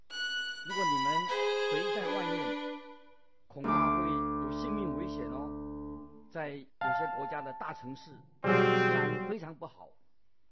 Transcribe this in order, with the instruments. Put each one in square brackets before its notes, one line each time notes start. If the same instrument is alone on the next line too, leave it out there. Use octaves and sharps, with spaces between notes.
[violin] F#6
B5
G#4 C5
D4 B4
[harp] D2 D6
[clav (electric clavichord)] F5 [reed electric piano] A5
[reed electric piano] B2 G#4 C5 [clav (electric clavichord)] F#3 G3 [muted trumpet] C4